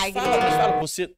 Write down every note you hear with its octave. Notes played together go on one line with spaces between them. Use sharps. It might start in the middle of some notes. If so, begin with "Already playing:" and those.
G#2 B3
A#3
B3
D#3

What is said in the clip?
mas fala, mas fala. Você,